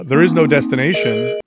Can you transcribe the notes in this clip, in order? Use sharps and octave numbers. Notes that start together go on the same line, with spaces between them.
A#3 C4 D#4
G#4 A#4 D#5 D7 F#7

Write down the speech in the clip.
Uh, there is no destination.